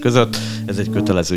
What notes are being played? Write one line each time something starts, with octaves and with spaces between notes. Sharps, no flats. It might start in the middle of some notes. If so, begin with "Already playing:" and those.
Already playing: D4
A2 A3
A2 A3
D#4